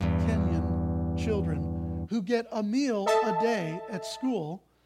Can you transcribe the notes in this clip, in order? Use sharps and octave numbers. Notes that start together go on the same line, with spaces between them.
E2 G2
A4 D#5 E5 A5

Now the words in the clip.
Kenyan children who get a meal a day at school